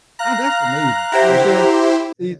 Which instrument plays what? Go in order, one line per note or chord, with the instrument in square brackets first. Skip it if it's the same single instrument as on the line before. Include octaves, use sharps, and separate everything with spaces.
[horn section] F5 A#5 [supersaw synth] F#6
[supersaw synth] E4 G4 C5 [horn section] F#5 A#5